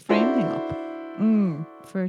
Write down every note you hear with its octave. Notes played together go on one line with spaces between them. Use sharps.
D4 E4 F#4 A4 C5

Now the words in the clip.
frame thing up Mm. for